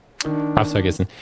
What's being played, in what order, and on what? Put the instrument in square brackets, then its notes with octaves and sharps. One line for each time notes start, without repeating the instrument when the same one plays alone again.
[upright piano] D#3 [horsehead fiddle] D4